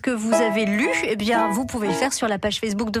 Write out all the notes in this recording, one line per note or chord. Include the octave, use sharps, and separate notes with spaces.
E4 G#4 B4 E5
E4 G#4 B4
E4 G#4 B4
C#4 E4 A#4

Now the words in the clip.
que vous avez lu, eh bien, vous pouvez le faire sur la page Facebook de